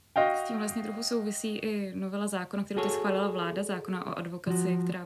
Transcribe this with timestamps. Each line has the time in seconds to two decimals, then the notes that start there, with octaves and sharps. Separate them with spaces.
0.16 F#4 D#5 F5 G5
2.77 F#4 G#4 A4 C#5
4.47 F3 F#4